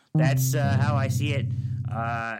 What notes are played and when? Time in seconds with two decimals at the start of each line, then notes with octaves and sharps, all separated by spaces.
0.15 D#3
0.25 C3
0.64 G2
0.70 A#2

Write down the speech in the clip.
that's uh, how I see it. Uh,